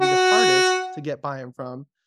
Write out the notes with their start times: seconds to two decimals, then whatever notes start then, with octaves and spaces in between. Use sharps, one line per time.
0.01 F#4 F#5